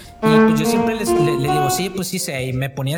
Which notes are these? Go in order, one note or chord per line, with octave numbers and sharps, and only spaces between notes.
A3
A#3
F4
F#4